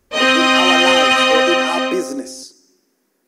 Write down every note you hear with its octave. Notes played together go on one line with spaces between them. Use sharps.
C4 D#5